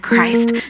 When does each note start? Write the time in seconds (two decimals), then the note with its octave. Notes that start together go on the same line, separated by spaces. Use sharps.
0.11 A#3 A#4
0.33 A#3 A#4